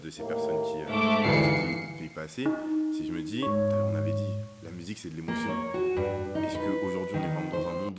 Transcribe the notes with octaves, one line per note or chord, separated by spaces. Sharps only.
D#2 A2 A#3
G#2 A3 D6
D2 G2 E3 C7 C#7
D#4
G#2 C#5
A#3
C#5
F#4
G2
D#4
B4
D#3
C5